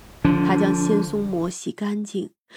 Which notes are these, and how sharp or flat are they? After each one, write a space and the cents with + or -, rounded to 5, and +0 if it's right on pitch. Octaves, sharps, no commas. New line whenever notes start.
D3 +0 F3 +0 D4 -45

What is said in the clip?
她将鲜松蘑洗干净，